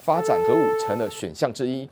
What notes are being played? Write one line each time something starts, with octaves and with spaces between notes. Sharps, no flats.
A4